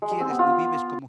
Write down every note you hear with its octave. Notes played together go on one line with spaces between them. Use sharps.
G#3
G3
C4
B3
F4